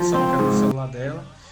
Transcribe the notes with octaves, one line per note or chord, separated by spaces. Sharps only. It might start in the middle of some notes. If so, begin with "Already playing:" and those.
Already playing: F3
C4
G#2